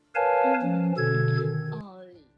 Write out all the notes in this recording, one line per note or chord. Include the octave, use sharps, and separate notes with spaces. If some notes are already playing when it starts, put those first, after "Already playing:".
A#4 B4 C#5 F5 G#5 A5
F3 C#4
B2 D3 A4 G#6
D#3